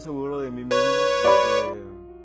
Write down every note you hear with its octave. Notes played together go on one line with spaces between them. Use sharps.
B4 C#5 C#6
D5 B5